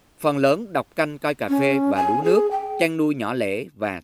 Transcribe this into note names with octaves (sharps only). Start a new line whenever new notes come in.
C#4
G#5
G#4
G5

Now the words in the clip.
phần lớn độc canh coi cà phê và lúa nước, chăn nuôi nhỏ lẻ và